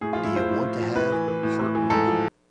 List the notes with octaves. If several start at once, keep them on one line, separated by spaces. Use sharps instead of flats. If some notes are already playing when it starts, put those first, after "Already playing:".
A2 G#4
F4
F3
E4
F3 C5
A2
A2
F3
A2 B4
E3
E3
A2
A2
E3
G#2 A4
F3